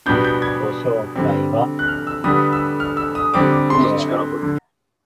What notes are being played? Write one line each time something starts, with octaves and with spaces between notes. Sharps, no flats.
B2 G3 B3 D4 G6
G6
G#6
D3 G3 C4
F#6
F6
E6
D3 G3 B3 D#6
E6
F6
E6
D#6
D3 G3 C4 D6
D6
C6
D3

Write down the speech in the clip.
自己紹介は、どっちからこれ？